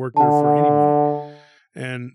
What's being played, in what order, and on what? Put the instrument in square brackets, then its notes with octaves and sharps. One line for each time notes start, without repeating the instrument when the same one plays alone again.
[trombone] D3 [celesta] F#5 A5